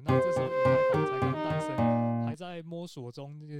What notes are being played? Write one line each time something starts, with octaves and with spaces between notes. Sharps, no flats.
C3 C5
C3
C5
C3
D#3 G4
C3
D#4
D#3
A#2